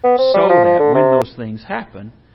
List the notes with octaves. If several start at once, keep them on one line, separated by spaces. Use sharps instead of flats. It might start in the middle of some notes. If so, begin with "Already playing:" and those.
B3
C4
G3
F3
F3
D3
C3